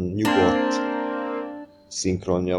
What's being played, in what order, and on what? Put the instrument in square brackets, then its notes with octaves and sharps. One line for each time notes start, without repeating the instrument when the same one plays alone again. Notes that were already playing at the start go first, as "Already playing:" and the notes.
[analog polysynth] A#3 C4 [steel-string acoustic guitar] D4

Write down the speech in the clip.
nyugodt, szinkronja